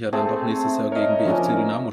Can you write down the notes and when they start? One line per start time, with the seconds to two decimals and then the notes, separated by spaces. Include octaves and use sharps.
0.13 A3 C4 G#4
0.92 A#4 C#5 D#5
1.25 F3 C#4 D4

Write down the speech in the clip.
ja dann doch nächstes Jahr gegen BFC Dynamo